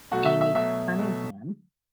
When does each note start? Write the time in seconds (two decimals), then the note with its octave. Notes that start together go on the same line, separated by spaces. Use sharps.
0.11 B2 F#3 A3 F#4
0.25 E5
0.41 E5
0.55 B2 F#3 A3 E5
0.99 B2 F#3 A3